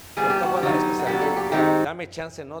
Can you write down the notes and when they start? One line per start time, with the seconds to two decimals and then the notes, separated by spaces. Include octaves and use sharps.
0.17 A#2 G3 B3 G#4
0.30 G4
0.43 F#4
0.56 G4
0.61 D3 F#3 B3 D#4
0.99 F#4
1.07 A#2 F#3 B3 D4 G4
1.21 A4
1.36 G4
1.52 D#3 G#3 C4 D#4 G4